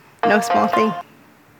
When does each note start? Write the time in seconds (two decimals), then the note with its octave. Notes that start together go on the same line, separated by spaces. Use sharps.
0.23 A#3
0.50 F3
0.73 F4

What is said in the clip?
no small thing.